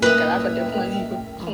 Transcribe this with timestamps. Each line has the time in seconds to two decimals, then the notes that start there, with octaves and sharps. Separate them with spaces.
0.02 A#2 A#4 B4 D#5 E5 G5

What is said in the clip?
cả ba phần đều không nói gì thôi không Ừ.